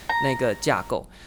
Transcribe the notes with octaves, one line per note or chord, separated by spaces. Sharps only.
A#5